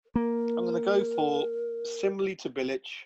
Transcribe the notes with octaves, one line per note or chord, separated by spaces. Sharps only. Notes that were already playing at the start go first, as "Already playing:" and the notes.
A#3 A#4